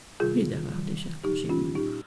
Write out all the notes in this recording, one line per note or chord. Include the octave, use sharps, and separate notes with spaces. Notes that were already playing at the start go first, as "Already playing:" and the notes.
C3 D#3 G3 F4 G#4
C3 D#3 G3
A#2 G3 D#4 G4
C#4 F4
A#2 G3 D#4 G4